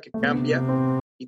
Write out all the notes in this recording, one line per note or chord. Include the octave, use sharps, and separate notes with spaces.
A3
C3 B3
C4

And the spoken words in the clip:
que cambia y